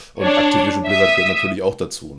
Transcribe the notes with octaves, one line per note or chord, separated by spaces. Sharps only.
D4 C#5
E5 D#6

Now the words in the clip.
Und Activision Blizzard gehört natürlich auch dazu.